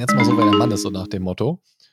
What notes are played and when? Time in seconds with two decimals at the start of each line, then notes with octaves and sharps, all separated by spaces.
0.09 G#3
0.20 D4
0.31 D#4
0.42 D#4
0.53 G#4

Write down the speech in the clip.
jetzt mal so, wer der Mann ist, so nach dem Motto.